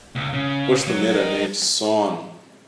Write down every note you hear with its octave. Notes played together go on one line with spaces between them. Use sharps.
C#2
C#3
F#3
A#4 D#5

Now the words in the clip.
costumeiramente sono,